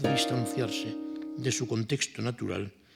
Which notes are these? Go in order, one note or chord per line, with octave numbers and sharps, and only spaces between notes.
C#4 D#4 F4 A#4 C#5 D5